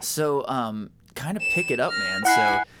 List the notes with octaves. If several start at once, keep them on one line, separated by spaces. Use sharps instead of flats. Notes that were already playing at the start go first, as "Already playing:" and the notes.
E7
F6 A#6
E4 F#5 G#5 F#6 C7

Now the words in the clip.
So, um, kind of pick it up, man. So,